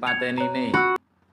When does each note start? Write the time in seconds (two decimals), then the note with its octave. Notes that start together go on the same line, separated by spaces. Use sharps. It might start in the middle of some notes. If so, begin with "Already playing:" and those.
0.07 G#6 C#7 F7
0.38 C#5 A#5
0.74 F#4 B5 E6